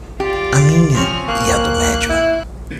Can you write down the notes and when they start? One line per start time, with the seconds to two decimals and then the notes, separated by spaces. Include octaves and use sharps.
0.20 F4 G4 D5
0.94 F3 C4 C#4 C#5 F6
1.28 A#3 F#6
2.10 E4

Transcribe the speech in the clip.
a minha e a do médium,